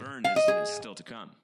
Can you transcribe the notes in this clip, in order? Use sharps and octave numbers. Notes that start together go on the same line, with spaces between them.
F5
D#5
G#4